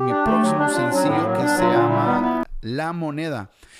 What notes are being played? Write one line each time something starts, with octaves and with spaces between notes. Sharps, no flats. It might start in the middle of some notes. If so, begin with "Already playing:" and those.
Already playing: G4
D4
A3
F#3
D4
D4 F4
F#3 C#4
C4
A2 B3
F#3 A#3
B3
D4
B3
F#3 F4
A#2 F4
G3 E4
B3 D#4
B3 E4